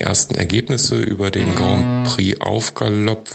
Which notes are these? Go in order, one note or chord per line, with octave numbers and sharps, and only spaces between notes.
A#2
E3
F#3
B2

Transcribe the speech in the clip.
ersten Ergebnisse über den Grand Prix Aufgalopp.